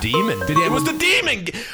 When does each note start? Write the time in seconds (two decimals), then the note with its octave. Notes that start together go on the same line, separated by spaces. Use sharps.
0.14 A#4 C6
0.41 C#5
0.56 C#6
0.70 D#4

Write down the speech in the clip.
the demon. Did he it was a- the demon.